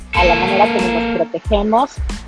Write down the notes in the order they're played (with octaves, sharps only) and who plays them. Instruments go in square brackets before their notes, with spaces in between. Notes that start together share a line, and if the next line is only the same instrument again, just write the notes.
[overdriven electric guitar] A#3 A4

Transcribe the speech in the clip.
la manera como nos protegemos.